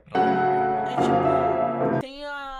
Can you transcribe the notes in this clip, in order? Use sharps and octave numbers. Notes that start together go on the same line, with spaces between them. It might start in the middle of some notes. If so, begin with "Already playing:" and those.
C#3 F#3 A3 F#5
F2 C#3 F#3 A#3 F5
E5
C3 E3 A3